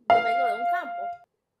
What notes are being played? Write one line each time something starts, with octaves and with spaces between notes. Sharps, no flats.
F5